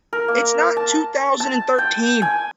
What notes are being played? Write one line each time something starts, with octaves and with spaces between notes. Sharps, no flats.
A#4
A#3
A5
A5
G5
G#5